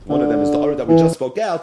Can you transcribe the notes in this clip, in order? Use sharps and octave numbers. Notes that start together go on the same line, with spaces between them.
D3
E3